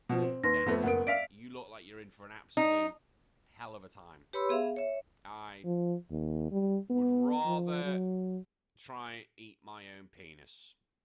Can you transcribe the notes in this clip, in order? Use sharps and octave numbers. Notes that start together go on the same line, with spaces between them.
B2 F3
C4
D#2 B4 C6 A#6
F2 A3 B3
F#1 B3 A#4 F#5 D7
D5 E5 F5 B6 D7
D#4
G4 B4 C#5 B5 C6 E6
B3 G#4 E5 F5
C#5 E5
F3
D#2
G3
B3
F3
F#3